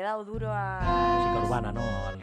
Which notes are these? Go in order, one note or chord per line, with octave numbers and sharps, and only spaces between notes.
B1
F1 G2 B3 F4
C#5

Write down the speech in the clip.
he dado duro a... Música urbana, ¿no? Al